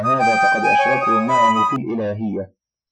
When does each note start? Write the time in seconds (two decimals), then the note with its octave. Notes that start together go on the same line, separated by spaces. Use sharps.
0.04 D#6
0.19 G5
0.63 G#5
0.79 C#5
1.01 D#6
1.28 B5
1.55 D#6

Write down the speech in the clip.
هذا فقد أشركوا معه في الإلهية.